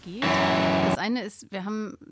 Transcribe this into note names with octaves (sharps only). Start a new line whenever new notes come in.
F#2 E3